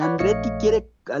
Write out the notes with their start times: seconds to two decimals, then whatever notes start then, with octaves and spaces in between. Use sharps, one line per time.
0.01 B4 C#5 D5 F#5 B5 D6
0.19 A#1 A3 C#5 D#5 F5 C#7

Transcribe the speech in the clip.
Andretti quiere a